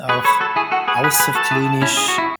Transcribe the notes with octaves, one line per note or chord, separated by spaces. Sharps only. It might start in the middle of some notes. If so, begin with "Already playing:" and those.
G#4 B4 C#6
A4 C#5 B5
F#4 A4 A5
E4 G#4 G#5
F#4 A4 F#5
G#4 B4
G#5
G#4 B4
G#5
G#4 B4
F#4 A4 A5
E4 G#4
C#4 E4
G#4
F#4
E4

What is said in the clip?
auch außerklinisch